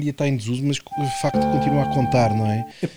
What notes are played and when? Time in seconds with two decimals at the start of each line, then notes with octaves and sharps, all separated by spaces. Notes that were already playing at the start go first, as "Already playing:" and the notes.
0.91 G5
1.34 D2